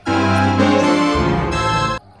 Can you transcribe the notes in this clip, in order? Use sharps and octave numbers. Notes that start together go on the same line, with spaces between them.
G2 C4 E4 G#5 F6
G#3 C4 D4 C5 C#5
F3 D4 A4 D5 C6 C#7
A1 D2 C#3 F3
A1 C5 A5 C6 E6 G#6